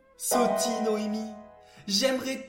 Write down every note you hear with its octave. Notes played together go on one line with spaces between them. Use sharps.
B4 D#5 E5 F#5 G5 C6